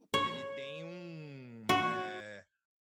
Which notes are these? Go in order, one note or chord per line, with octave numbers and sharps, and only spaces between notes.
C#5
F#4